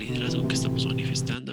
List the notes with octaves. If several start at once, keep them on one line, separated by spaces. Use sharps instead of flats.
B2 D3
C3 E3
A2 C3